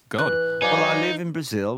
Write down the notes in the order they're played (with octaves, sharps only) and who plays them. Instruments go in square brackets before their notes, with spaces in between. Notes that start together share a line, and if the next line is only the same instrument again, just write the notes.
[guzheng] E3 [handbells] F#6
[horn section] F#3 D5 G#5 [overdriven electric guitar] D#4 [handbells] B4 C5 F5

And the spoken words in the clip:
God, well, I live in Brazil.